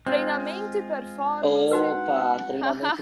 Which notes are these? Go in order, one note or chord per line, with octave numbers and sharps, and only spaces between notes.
G#3 C4 F4
D#4 F#4 B4 F#5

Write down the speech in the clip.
treinamento e performance. Opa, treinamento